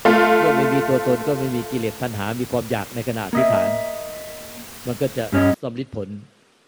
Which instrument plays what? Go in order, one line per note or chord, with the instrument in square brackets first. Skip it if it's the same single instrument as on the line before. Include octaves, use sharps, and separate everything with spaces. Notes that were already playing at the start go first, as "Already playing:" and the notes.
[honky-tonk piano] A3 F4
[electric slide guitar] A#3 D#5 E5
G2 C#4 C#5 D#5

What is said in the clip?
เมื่อไม่มีตัวตนก็ไม่มีกิเลสตัณหา มีความอยากในขณะอธิษฐานมันก็จะสำลิดผล